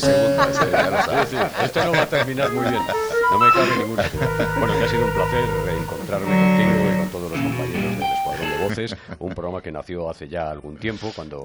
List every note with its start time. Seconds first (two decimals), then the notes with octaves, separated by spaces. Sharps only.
0.03 C#3
2.42 G#4
2.56 C4
2.76 A#5
2.93 A4
3.12 A#4
3.24 B5
3.41 E6
3.54 F4
3.70 C6
4.14 G#1 A#4 B4 A#5
6.22 D3 F#3
7.34 A#2 C#3 E3
7.52 B2
7.74 G2 A#2 G3 G#3
8.02 G5
8.42 G#4 A4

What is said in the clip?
segundas, ya lo sabes. Sí, sí, esto no va a terminar muy bien. No me cabe ninguna duda. Bueno, que ha sido un placer reencontrarme contigo y con todos los compañeros del Escuadrón de Voces, un programa que nació hace ya algún tiempo, cuando...